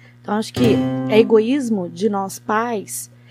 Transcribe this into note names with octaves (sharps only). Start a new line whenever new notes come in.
B2
C3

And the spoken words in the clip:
Então acho que é egoísmo de nós pais